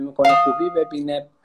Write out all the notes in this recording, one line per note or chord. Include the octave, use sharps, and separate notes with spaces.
F5 D#6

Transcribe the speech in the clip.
می‌کنه خوبی ببینه